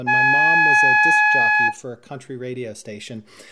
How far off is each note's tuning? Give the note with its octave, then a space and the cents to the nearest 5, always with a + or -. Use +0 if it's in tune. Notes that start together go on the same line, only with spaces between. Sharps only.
G#5 +30